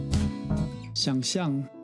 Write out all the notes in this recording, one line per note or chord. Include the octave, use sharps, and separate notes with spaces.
E1 E2 D#3 G#3
E1 E2 D#3 G#3